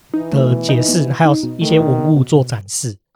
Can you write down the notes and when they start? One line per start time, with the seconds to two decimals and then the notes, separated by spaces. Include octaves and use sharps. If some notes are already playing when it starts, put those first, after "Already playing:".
0.14 E3 D#4
0.32 A3
0.51 B2
0.69 D#4
0.88 B2
1.06 B2
1.25 D#4
1.43 B2
1.61 D#3 A3
1.80 B2
1.99 B2
2.16 B2
2.35 B2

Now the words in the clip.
的解释，还有一些文物做展示。